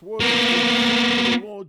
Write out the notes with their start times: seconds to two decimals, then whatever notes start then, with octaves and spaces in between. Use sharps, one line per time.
0.20 A#3 B3